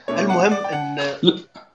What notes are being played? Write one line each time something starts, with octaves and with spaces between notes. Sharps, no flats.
B2 A3 D4 C#5
F#5
D5
G5
F#5